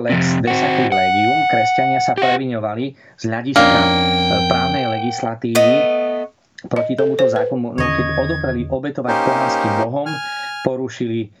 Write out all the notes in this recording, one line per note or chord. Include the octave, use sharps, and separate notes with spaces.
F2 C3
C4 F#4
F#5
G4 F#5
F2 A#3 C#4 D4 F#5 G5
A3 B3 D#5
D#5
A4
C5
B4
E2 D3 D#3 C#4 C#5 D#5 G#6
A#3 C#4 D#4 G4 A#4 C5
G#5 F6